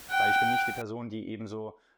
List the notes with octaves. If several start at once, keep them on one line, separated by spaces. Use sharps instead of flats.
F#5 G5